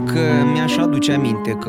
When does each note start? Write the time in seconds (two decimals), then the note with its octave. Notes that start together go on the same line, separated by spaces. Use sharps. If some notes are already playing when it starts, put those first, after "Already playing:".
Already playing: B2
0.29 B3
0.70 D4
1.10 G#3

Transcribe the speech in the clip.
că mi-aș aduce aminte că